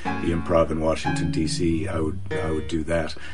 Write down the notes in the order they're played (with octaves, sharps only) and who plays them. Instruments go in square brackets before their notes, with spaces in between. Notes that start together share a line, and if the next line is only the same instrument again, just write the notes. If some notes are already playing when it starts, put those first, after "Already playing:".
[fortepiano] F#2 G#5 [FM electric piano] A3
[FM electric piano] D3 E3 C#4 [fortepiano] G5 G#5
[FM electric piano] G2
[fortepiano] D#3